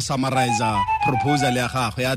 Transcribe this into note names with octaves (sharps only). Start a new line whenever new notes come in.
G5
G#5
A5
B5
A5
G#5
G5
F#5
F#5